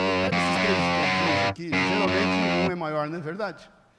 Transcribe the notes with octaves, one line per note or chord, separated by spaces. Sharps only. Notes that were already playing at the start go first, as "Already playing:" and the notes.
Already playing: F#2
F2
F#2
F2
F#2
G2
F#2
F#2
F2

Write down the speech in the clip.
pega esses três dedinhos aqui, geralmente um é maior, não é verdade?